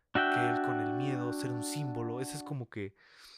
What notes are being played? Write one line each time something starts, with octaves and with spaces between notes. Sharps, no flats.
D4 F#4 E5 G5